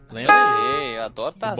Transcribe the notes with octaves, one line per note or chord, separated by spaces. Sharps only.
G#4